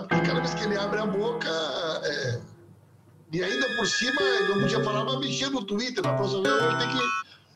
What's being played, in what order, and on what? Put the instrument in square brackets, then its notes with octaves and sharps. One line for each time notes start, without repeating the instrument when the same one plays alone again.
[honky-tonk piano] C#2 E3 F3 G6 C7
[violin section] D#6 G#6 A6
[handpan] G4
[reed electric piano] C#3 B3 C#5
[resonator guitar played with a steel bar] C3
[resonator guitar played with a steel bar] C#4 C5 C#5 [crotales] E6 F#6
[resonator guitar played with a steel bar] C3 E3
[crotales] C#6 D#7